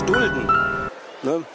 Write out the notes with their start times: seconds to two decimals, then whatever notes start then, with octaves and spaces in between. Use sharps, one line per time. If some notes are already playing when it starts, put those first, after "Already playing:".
Already playing: D#2 C#3 E3 G3
0.14 F#6
0.49 E6
0.54 F6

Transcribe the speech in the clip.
dulden. Ne?